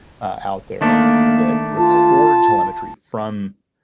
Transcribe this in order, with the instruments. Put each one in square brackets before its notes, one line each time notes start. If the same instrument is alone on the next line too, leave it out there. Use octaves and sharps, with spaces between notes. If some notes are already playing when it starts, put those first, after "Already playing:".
[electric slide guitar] D#3 A3 D4 [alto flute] A#3
[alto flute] F4 [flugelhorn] A5